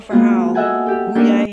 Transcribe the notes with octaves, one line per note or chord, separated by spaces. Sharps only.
G#3 A#3 B3 F4 F#4 G#4
A4 D#5 E5 F#5 G#5 A5
G4 A4
A#3 C#4 D4 G4 A4 A#4